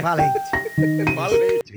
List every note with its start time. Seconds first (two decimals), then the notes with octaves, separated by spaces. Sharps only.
0.19 G5
0.53 A#6
0.77 D#3
1.07 D#7
1.32 A#4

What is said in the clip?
valente. Eles- Valente.